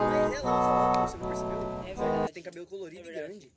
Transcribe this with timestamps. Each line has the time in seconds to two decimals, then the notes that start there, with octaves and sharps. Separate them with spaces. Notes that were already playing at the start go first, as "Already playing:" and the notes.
Already playing: B2 G#3 D#4 G#4
0.42 B2 F#3 B3 F#4 A4
1.19 B2 F#3 A3
1.96 D#3 G#3 B3